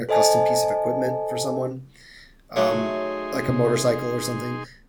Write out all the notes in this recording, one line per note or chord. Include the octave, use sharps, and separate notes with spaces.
A4 C5 D#5 G#5 A5
F#3 A3 D#4 G#4 C#5 E5 C6
C3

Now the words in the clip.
a custom piece of equipment for someone, um, like a motorcycle or something.